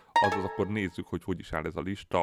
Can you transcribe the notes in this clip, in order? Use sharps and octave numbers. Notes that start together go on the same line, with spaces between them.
A#5
G#5
A4